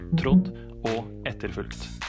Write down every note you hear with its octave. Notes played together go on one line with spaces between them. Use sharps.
E3
F#3